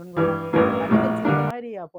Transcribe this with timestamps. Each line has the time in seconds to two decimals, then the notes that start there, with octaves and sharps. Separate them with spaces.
0.17 G2 E3 G3
0.53 A1 G2 E3 A#3
0.88 A#1 A2 G3
1.25 D3 G3 A#3 D4